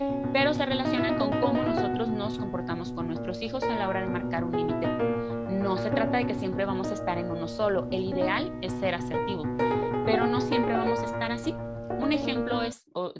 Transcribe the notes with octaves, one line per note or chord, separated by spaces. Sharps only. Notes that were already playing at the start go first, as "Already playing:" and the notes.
Already playing: C#4
B2
B2
B2
B2
B2
B2 D#4
B2 E4
D#4
B2 C#4
B2 D#4
C#4
B2
D#4
B2 E4
B2 F#4
B2
B2
B2
B2
B2
B2
B2
B2
A#2
A#2
A#2
A#2 A#4
A#2
A#2
B2
B2
B2
B2 G#4
B2 E4
B2 D#4
A#2 A#3
A#2
A#2
A#2
A#2
A#2
B2 C#4
B2
B2
B2
B2
B2
A#2 D#4
A#2
A#2
A#2
A#2
A#2
B2
B2
B2
C#4
B2 D#4
B2
B2
B2
B2
B2
B2 A#4
B2
B2
B2 A#4
G#4
B2
A#4
B2 G#4
B2 G#4
F#4
B2 G#4
B2
A#2 A#4
G#4
A#2
F#4
A#2 A#4
A#2
A#2
A#2
A#2
A#2
A#2
A#2 F#4
A#2 D#4
C#4
A#2 A#3
A#2 A#3
A#2 B3